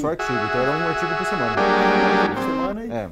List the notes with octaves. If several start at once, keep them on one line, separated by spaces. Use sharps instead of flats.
F#4 G#4 E5
F#3 G3 A#3 D4 G4 G#4
C4